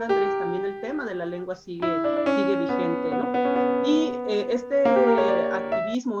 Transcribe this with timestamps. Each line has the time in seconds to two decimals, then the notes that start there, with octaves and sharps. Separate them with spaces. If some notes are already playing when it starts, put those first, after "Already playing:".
Already playing: A#4
0.09 G4
1.82 E4
2.04 D4
2.17 D4
2.26 C#4
2.69 B3
3.12 B3
3.23 B3
3.34 B3
3.45 C#4
3.56 B3
4.85 A#3
4.96 G4
5.07 A#4
5.18 C#5
5.28 D5
5.72 E5